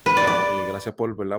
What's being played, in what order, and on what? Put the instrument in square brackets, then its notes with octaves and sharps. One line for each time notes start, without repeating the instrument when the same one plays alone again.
[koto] B4
D5
D5